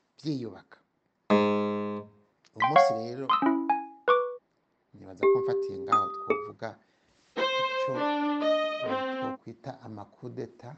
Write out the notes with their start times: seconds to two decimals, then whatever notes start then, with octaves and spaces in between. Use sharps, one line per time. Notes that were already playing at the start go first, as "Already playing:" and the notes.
1.30 G#2
2.60 G5 C6 B6
2.76 C#5 F5 F#5 C#6
3.30 C6 D#6 E6
3.42 C#4 E4
3.70 G#5
4.08 B4 C#6 D6
5.23 G4
5.92 D#6
6.30 G#4
7.37 C5
7.96 D4
8.41 D#5
8.88 C4